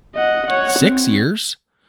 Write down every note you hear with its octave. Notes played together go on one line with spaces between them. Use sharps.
D#5 F#5
C#5 F#5
C4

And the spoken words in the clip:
six years,